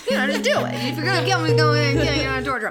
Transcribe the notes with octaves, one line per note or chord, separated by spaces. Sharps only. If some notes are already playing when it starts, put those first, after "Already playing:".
G#3
B2 G#5
B2 B4
B2 A#4
C#2 G#4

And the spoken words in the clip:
you know, just do it. If you're gonna kill him, just go in and kill you on a torture